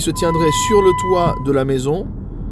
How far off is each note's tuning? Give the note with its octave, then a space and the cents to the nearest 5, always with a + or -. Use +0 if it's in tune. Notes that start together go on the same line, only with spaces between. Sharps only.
B5 +20